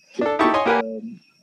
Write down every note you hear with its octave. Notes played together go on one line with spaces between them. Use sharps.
D4 A4
D#4 E4 G4 A4 A5 C#6
C#5 D#5 G#5 C6 C#6
A#3 G4 A#4 B4 F#5 G#5